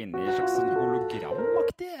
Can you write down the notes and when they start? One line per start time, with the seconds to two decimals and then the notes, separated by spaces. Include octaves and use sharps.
0.14 F#4
0.27 F#4
0.42 F4
0.55 F#4
0.76 A4
1.31 C5
1.38 A#4
1.54 C#5